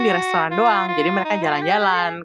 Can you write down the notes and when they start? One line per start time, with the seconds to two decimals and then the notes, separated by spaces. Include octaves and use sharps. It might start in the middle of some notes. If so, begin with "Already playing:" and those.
Already playing: F#4
0.51 F4
0.88 F4
1.25 D#4
1.43 F4
1.61 G4
1.80 G4
1.94 A4
1.99 G#4